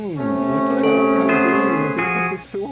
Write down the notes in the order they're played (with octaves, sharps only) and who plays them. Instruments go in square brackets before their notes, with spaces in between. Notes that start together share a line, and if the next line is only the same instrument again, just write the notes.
[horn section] C3 A3 C#4
[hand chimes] A4
[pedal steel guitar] B3 G#4 C5
F3 F#4 G#4